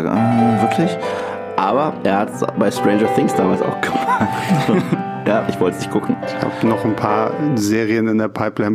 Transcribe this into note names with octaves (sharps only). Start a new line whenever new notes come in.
G2 E5 G5
F#5
A3 E5 G5
F#5
G2 E5 G5
A3 C5 E5
G2 B4 D5
G2
A3
F#3
B3
B3
C3
B3
B3 G4 B4
C5
B3
G4 B4
D4
G4
F#4 A4
G3
G3 D5 F#5
B3
E5 G5
G3
F#5 A5
C3
B3 E5 G5
B3
G3
C3
G2
D4
G3
G3
D4 C5 E5
D4
D4 B4 D5
D4
A3 B4 D5
C4